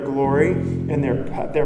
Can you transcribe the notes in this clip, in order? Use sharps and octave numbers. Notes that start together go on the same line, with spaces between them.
F1